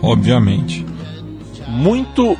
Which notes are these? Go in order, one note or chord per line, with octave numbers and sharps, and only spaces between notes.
E3 F3 G#3 B3